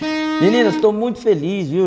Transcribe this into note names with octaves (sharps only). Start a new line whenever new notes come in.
D#4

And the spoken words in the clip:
Meninas, estou muito feliz, viu?